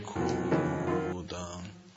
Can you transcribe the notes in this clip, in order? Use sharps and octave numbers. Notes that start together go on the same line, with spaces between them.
C2 B2
D#2 C#3 E3
F#2 D#3 F4